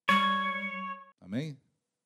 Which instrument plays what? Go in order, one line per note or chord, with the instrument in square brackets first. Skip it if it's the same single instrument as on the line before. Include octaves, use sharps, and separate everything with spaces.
[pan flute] G3 [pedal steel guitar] C#5